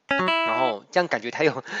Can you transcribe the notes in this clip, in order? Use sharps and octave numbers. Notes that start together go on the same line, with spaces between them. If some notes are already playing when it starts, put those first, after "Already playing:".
C#4
F#3
E4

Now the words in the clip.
然后这样感觉他有